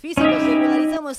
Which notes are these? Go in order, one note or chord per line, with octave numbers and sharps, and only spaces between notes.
C#4 D#4 E4 G4 E5